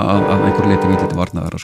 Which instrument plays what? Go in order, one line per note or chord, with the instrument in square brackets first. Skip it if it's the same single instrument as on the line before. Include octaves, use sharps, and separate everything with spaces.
[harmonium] D3 D#3 G3 D#4 B4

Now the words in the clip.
að, að einhver leiti vítið til varnaðar að